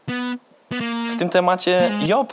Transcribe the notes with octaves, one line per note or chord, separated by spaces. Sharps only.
B3
B3
A#3
A#3
G#3